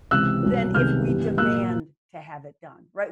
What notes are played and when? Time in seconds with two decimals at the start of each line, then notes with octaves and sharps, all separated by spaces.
0.11 C#2 C3 E3 E6 F#6
0.43 C2 B2 F#3
0.74 C2 C3 D#3 G#3 B3 F6 G6
1.06 G2 E3 G3 B3
1.38 A#2 F#3 A#3 E6 F#6